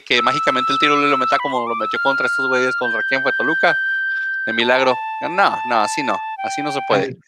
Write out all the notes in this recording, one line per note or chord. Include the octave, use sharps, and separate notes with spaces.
E6
B5
C6
D6
E6
F6
G6
A5
A5
G5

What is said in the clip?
que mágicamente el tiro libre lo meta como lo metió contra estos güeyes, contra quién fue Toluca, de milagro. No, no, así no, así no se puede.